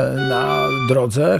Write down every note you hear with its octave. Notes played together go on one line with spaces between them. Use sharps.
G4 F#5
D6